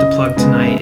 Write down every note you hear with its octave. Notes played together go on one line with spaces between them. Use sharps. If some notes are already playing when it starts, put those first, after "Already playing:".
Already playing: C#3 D#5
C#3 G#3 B3